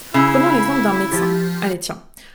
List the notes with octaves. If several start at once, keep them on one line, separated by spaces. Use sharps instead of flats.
C#3 E4 B5 E6
F3 F4 G4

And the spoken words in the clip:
Prenons l'exemple d'un médecin. Allez, tiens,